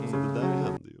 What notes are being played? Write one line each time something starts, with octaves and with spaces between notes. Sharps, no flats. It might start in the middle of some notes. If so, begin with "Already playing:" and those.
Already playing: C#3 A3
C#3
F#3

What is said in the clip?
Mm. Så det där händer ju.